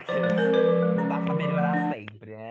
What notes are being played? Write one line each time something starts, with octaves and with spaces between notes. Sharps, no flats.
F3 C5
G#3 C5
C4 A#4
F3 B4
F3
G#3
C#4
F3
D3
F3
A3
D4